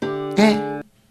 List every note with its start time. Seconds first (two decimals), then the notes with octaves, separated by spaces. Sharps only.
0.02 D3 G4
0.38 D3 G#4